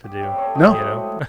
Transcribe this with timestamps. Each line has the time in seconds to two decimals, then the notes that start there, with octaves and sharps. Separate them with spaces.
0.04 G4
0.21 G3 F#4 C#5 E5
0.34 C4 A4 C#5
0.55 F#3 G#3 G4 D#5
0.77 G#3 A3 E4
0.89 F#5